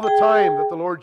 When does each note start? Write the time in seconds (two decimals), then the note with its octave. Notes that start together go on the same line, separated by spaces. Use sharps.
0.03 G#4 G5